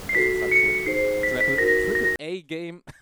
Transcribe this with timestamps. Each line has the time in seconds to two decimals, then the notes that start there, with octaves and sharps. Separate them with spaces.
0.09 C7
0.15 D#4 F#4 A4 B6
0.52 C#7
0.86 D#4 G#4 C5 C7
1.23 B6
1.41 B6
1.58 D#4 F#4 A#4 A#6
1.95 A#6